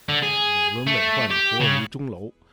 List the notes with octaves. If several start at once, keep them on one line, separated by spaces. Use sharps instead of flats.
D3
G#4
A3
G4
C#3